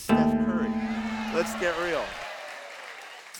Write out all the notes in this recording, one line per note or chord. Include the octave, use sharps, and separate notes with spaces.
D#2 A3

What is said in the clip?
Steph Curry. Let's get real.